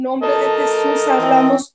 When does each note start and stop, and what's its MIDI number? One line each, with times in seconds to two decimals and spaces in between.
0.23 1.16 69
0.23 1.51 70
0.23 1.51 75
0.23 1.51 81
1.20 1.55 52
1.20 1.57 60